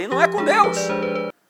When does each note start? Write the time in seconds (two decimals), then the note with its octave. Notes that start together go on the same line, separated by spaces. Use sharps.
0.12 F3 G4
0.38 G#3 D4 G#4
0.64 F3 B4
0.77 D5
0.89 G#3 D4 C5
1.02 B4
1.15 B4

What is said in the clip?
E não é com Deus.